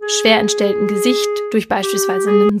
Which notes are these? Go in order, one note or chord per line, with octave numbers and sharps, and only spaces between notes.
G#4
G4
G#4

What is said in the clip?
schwer entstellten Gesicht durch beispielsweise einen